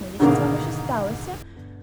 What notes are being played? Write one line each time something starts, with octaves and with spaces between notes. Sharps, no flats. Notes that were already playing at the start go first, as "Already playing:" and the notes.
G#2 B2 D3 D#3 A#3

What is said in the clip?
навіщо з вами щось сталося.